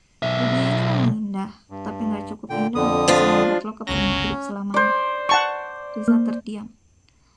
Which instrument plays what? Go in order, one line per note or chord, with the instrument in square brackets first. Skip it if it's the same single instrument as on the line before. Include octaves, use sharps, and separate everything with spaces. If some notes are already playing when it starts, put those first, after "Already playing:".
[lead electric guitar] B1 E5
[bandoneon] G2
A#2 D3 G5
F2 D3 D#6
[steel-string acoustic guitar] F3 D4 F4
[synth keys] G1 C#2 A#6 [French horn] F#3 [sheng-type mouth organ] C#4
[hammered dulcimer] C5 D5
[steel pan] F#5 A5 C#6
[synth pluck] A#3